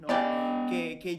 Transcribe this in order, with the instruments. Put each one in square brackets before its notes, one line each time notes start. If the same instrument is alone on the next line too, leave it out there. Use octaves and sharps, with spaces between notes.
[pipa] C#3 G4 D5 [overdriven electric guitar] B3 G5 [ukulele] D#5